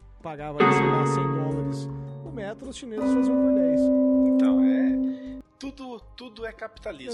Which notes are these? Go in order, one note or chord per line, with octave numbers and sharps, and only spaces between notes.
C#3 A3 A#3 F#4 G#4 A4
C4 B4 D5 D#6